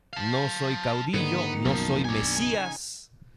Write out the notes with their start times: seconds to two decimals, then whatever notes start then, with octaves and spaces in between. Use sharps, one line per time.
0.13 F5 A5
1.14 G#2 D3 D#3 A#3 B3 D#4
1.65 B1 F#2 F3
2.05 D4 G#5
2.36 C#3 C#4 D#4 G#5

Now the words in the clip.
no soy caudillo, no soy Mesías.